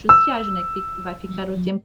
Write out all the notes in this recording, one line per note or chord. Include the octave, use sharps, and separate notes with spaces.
E6